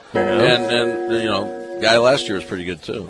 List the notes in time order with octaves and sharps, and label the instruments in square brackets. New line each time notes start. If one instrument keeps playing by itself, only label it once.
[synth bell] B3 F4 A#4 C#5 F#5 G#6